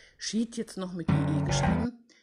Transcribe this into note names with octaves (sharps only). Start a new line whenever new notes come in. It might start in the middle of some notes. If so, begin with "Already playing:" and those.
F#2 D3 G3
F#1 A#2
E2 G3 B3